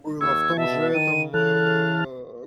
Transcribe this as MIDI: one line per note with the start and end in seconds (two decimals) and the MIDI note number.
0.21 0.53 39
0.21 0.57 85
0.21 0.52 88
0.21 0.57 92
0.57 0.92 47
0.57 0.88 76
0.57 1.13 81
0.94 1.25 51
0.94 1.22 99
1.34 2.04 52
1.34 1.89 69
1.34 2.04 81
1.34 2.04 89
1.34 2.01 90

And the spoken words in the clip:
было. В том же этом, э,